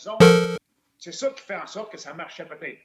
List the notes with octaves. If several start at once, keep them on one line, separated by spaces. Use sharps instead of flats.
F3 A4 A#4